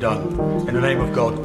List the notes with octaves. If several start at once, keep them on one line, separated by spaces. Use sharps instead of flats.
D#3
F3
D#3 G3
F3
F3
D#3 G3
D#3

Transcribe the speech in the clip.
done. In the name of God,